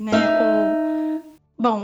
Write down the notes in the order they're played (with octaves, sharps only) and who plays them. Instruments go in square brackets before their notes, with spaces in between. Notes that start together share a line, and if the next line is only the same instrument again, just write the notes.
[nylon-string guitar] D#4 E5 F5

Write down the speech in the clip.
né? O, bom,